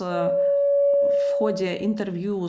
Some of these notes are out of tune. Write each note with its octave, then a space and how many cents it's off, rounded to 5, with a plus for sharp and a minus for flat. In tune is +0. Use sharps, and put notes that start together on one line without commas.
C#5 +35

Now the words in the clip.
э, в ходе интервью